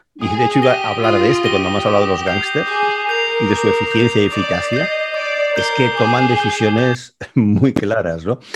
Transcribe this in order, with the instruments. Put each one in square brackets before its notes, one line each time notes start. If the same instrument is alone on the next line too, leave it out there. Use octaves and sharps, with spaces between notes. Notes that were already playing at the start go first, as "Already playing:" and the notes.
[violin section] G#4 [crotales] D#6
[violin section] G4 [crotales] A#6 D#7 G7
[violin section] F4 [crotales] D#6
[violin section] G4 [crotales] A#6 D#7 G7
[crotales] D6
G6 C7 F7
[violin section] G#4 [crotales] D6
[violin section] A#4 [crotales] G6 C7 F7
[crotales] D6
G6 C7
[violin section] D5 [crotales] D6
[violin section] D#5 [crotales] G6 C7
[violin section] D5 [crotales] D6
[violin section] A#4 [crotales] G6 C7 G7
[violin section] G#4 [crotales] D6
[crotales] G6 C7 G7
G6